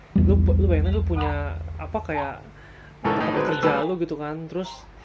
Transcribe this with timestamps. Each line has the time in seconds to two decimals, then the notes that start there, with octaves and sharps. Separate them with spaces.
0.16 B1 E2 G3
3.04 C#2 G#2 E3 A4 A#4 C#5
3.20 A2 D#4
3.33 D3 F#3 G#3 C4 B4
3.47 A4 F#6
3.63 D2 G3 B4 E6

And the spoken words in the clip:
Lu lu bayangin lu punya apa kayak tempat kerja lu gitu kan, terus